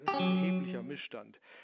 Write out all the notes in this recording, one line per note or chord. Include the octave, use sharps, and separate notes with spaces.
G4
C#4
F#3